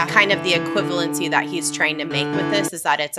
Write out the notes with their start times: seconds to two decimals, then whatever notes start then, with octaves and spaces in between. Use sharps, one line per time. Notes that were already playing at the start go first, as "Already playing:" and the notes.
Already playing: D3
0.08 E3
0.31 E3
0.53 E3
0.76 D3
2.11 D3
2.33 E3